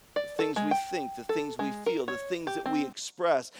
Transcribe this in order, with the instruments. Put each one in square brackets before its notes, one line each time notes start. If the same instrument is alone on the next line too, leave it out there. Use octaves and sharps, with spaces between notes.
[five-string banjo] D5
A4
G#3
G5
A4
G#3
A#4
C#5
G4
C4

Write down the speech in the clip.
Things we think, the things we feel, the things that we express.